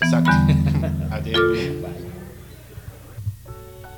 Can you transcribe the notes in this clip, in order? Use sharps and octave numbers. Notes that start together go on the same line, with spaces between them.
E3 B3
E2 D3 G3 B5
F4 A4 D6 F6